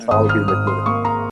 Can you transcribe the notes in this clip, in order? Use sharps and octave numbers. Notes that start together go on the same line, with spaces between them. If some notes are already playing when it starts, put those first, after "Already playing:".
G#1 D#6
F6
G#1 D#6
C6
A#3 C#6
A#5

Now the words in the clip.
sağlık hizmetleri.